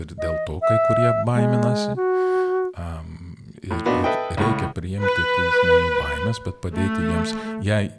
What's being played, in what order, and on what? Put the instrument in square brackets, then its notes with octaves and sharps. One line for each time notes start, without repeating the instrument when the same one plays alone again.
[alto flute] D#5
E5
G#3
F#4
[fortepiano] A2
A#2 B3 D4 D#4 F#4
A4 B4 D#5 E5 G5
C#2 A2 C#6
[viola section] B4
A3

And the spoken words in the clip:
ir dėl to kai kurie baiminasi. Um, ir, ir reikia priimti tų žmonių baimės, bet padėti jiems, jei,